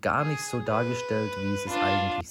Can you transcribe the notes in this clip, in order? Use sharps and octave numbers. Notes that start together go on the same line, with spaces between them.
G#4
B4
D4 F4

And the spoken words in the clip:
gar nicht so dargestellt, wie sie es eigentlich